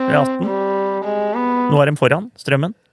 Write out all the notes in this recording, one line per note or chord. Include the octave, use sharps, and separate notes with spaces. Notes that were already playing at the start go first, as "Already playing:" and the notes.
Already playing: C4
G3
G#3
B3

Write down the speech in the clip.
Eller 18? Nå er de foran Strømmen,